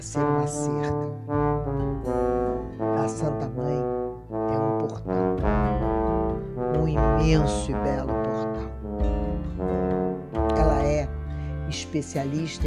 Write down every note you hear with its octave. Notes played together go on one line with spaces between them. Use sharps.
D3
D3
D3
C#3
B2
A2
A2
B2
A2
F#2
G#2
A2
B2
A2
G#2
G#2
A2
G#2
F#2
A2